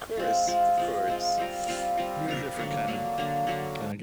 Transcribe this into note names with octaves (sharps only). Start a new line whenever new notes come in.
G#3 C4 F4
G#3 C4 F4
G#3 C4 F4
G#3 C4 F4
G3 C4 F4 A#4
G3 C4 F4 A#4
G3 C4 F4 A#4
G3 C4 F4 A#4
D3 F#3 A#3 D4
D3 F#3 A#3 D4
D3 F#3 A#3 D4
D3 F#3 A#3 D4